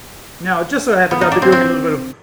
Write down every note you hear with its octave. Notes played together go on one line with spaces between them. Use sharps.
B3
D#4
D4
C4
C4